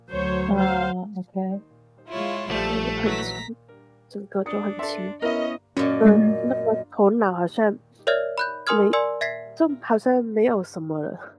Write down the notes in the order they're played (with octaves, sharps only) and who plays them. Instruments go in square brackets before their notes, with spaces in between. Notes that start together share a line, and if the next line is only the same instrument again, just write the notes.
[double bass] D2 F#3 [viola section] C5 C#5
[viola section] C5 F5
[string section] G#3 F4 [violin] E4 C#5
[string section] A#1 [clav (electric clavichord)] F3 G3 [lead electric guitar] A3 [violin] A5
[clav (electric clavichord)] E3 F#3 E4 [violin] A#5 B6
[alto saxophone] D4 [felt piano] D#6 C#7
[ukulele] A4 D5 E5 [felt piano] C6
[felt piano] B3 E4 E5 [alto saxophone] C#4 [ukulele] A#4 [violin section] D#5
[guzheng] F#2 A#2 [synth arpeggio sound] C#4 [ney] D#5
[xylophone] A#4 C#5 D5 E5 F6 G#6
B5 F#6 G6
A#4 G#5 C6 D#6 F6 G#6
A#4 D5 G#5 C6 E6
E5 G#6 B6 C7